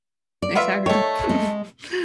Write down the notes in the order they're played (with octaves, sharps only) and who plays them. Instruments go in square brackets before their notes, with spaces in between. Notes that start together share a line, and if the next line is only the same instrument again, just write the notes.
[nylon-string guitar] D5
[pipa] B3 F4 E5
[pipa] D#3 A3 [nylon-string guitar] C#5
[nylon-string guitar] G#3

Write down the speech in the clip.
Exacto.